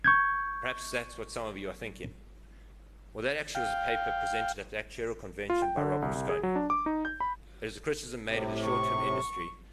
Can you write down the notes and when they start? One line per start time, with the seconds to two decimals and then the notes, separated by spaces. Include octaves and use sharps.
0.04 C#6 G6 G#6
3.55 F5 G5
5.50 F4
5.62 G5
5.77 D3
6.02 C2
6.15 C2
6.29 G#4
6.43 F#3
6.56 D4
6.70 D6
6.86 D#4
7.05 G6
7.20 B5
8.27 A2 C3
8.64 C#6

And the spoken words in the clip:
Perhaps that's what some of you are thinking. Well, that actually was a paper presented at the Actuarial Convention by Rob Rusconi. It is a criticism made of the short term industry